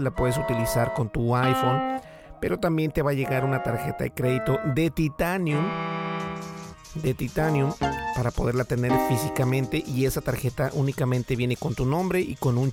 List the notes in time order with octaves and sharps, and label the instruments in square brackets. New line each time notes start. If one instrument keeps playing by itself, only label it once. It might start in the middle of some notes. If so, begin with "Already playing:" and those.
[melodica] F#3 A3 B5
[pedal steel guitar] C4
[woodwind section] C4 C#4 F#4 C#5 D#5 F5
A3 E5
[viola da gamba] E3 G3
[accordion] G#3 A#3 G#4
[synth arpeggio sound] C#2 F5 G6 [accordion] A#3 [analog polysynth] A5
[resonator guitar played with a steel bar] C4 D#4 G4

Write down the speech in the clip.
la puedes utilizar con tu iPhone, pero también te va a llegar una tarjeta de crédito de titanium, de titanium para poderla tener físicamente y esa tarjeta únicamente viene con tu nombre y con un